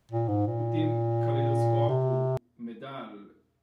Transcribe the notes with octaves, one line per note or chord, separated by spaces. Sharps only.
A#2
G#2
A#2
C3